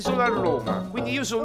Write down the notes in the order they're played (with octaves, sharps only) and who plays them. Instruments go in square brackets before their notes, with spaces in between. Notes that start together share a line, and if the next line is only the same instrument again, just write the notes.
[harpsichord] F#3 G#4
A#4
A#2
B4
F#3 D#5
A#2